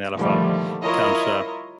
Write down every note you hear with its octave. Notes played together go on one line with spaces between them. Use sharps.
A#2 D3 D#3 F3 G3 A3
E4 F4 A#4 C#5 D#5